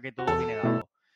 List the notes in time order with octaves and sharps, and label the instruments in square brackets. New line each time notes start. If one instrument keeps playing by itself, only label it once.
[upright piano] F#4
[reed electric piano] E2 [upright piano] A4
[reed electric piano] B2 A3 E4